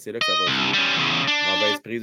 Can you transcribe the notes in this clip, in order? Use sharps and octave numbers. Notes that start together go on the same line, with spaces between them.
D#5
C2
G3 C#4
E2 C#3
D4